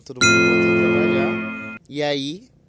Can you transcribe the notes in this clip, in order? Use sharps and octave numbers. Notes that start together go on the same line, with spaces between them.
F2 A2 F6 C7 D#7